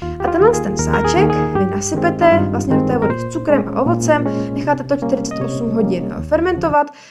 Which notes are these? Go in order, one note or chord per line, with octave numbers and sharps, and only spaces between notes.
D#2 F4
G4
F4
D#3 A#3
G#4
D#2 A#4
A#4
G#4
D#3 A#3
G#4
G2 G4
D#3 G#3 C4
D#4
G2 F4
D#3 G#3 C4
A#4
A#2 C5
G#3 C#4
A#2
G#3 C#4
C3
G3 A#3 C#4
D#5
C3 C#5
G3 A#3 C#4
D#2
C#3 F3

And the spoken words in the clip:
A tenhle ten sáček vy nasypete vlastně do té vody s cukrem a ovocem, necháte to 48 hodin fermentovat